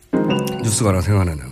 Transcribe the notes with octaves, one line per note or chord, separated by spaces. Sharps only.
D#3 F3 G#3 C4 D#4
C#2 F#3 C4 B4 E7 F7
E1